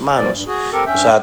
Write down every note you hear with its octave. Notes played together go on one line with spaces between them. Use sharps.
B2 F3 A#3 D5
G2
F#4 G#4
C4 G4 A4 A#4
G2 C#4 E5 G5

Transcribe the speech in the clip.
manos. O sea,